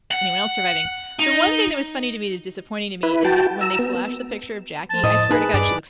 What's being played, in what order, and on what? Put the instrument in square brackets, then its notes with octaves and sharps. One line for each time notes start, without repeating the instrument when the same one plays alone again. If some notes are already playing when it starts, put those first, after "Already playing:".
[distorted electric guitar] F#5
D#4
[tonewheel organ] E4 B4
F#4 G5 A5
A#5 E6
B3
[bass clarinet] F3 [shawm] A5
[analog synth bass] A2 [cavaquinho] D#5
[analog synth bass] D#4 [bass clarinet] G#4 [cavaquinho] B4 B5
[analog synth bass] G2 [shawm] D5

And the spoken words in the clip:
anyone else surviving. The one thing that was funny to me, is disappointing to me, is that when they flash the picture of Jackie, I swear to God, she looks